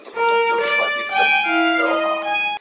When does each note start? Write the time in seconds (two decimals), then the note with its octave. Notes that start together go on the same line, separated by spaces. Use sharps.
0.16 A#4
0.61 D5
1.12 G5 G#5
1.45 E4 F5
1.88 D#5
2.25 G#5